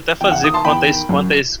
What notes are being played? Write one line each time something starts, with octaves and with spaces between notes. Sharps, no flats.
E2 G5
F#5
D#3 D#6
A5 C6
E2 G5 B5
D#3
F#2